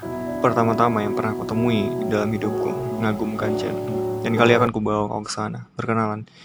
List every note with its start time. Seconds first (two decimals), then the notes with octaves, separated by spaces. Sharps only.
0.02 B2 F#3 E4
0.26 D4
0.50 B2 F#3 E4
0.64 F#4
0.75 E4
0.99 B2 F#3
1.47 B2 F#3 E4
1.95 A2 F#3
2.44 A2 F#3 G#4
2.53 F#4
2.61 E4 G#4
2.92 A2 F#3
3.40 A2 F#3 D4 F#4
3.88 A2 F#3
4.26 A4
4.37 A2 F#3 G#4 B4
4.51 C#5